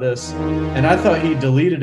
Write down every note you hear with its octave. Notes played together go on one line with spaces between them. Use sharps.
E2 D#3 D#4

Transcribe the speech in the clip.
this. And I thought he deleted